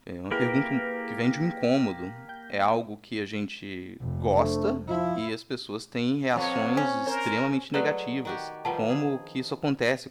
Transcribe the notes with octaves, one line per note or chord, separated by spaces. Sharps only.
A#3 E4 G4 G#4 A#4 B4
G5 G6
F1
A3 D4 C5
F3 E4
F2 A#2 B3 C4 C#5
C#4
A#4 C5
F#3 G#3 A3 B4 D5 F#6
D#3 F#4 G4
D#3 F3 G3 B4 F#5 A5
G#4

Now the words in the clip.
É uma pergunta que vem de um incômodo. É algo que a gente gosta e as pessoas têm reações extremamente negativas. Como que isso acontece?